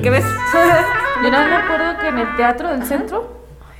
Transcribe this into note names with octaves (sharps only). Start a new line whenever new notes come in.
A4
B4
C#5
B4
B4
A4
B4
C#5
B4
B4
G#4
F#4
G#4
F#4
G#4
G#4
G#4
D4
E4
D4